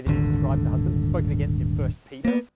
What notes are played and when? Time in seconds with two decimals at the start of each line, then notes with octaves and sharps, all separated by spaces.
0.07 D#1 G#1 D3
2.25 A#3 B3